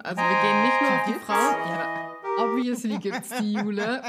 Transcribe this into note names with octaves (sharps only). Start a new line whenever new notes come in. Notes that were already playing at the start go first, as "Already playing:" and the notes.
C5 D#5 G5 G#5 A#5
C#4 G#4 A#4 C#5
E3 D#5
G4 A#4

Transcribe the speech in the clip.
Also wir gehen nicht nur die auf die gibt's? Frauen. Ja, obviously gibt's die, Jule.